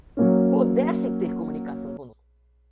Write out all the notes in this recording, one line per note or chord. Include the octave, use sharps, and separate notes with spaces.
F#3 A#3 C#4